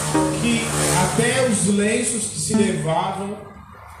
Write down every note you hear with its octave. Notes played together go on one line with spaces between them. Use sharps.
D#4 G4 A#4 C#5
A3